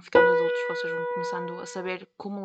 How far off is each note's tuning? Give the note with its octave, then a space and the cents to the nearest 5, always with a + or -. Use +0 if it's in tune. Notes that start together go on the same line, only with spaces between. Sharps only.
B4 -25